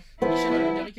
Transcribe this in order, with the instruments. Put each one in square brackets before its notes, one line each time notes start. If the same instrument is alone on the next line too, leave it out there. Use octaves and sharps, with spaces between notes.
[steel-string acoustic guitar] F3 B3 [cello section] E4